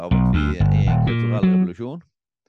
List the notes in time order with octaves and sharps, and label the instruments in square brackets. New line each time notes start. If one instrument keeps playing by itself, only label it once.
[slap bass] B1
D2
G1
D#1
A#2
F#3